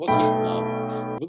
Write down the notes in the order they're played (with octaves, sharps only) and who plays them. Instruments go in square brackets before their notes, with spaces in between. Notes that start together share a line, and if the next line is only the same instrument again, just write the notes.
[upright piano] B1 B2 A3 G5 B5